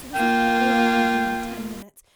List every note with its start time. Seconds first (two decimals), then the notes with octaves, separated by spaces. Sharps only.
0.14 A#3 F4 G5